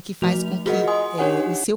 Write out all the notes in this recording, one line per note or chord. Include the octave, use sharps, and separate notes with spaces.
F3 A3 F#4 F7
F4 F#4 G#4 A#4 D#5 F#5
D#5 G#5 C6 D#6
D4 D#4 G4 C#5 F#5 G#5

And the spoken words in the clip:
que faz com que eh, o seu